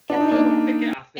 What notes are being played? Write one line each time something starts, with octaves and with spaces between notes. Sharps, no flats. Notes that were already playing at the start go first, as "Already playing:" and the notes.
D4
D#4
A#3 D4